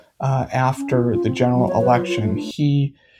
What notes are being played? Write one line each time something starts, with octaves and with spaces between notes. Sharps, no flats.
C#4
F4
F4
C4
F#3
C#5
B4
F4
F4
A3
D4